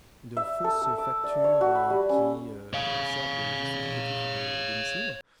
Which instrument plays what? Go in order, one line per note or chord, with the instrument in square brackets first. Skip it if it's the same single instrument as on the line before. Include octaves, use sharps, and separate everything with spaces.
[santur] E5
A4
A4
D6
D5
C#5
F#4
B5
G3
C#4
[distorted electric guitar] C#5 F5